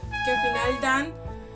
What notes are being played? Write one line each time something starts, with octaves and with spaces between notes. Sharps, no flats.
G#5
C#5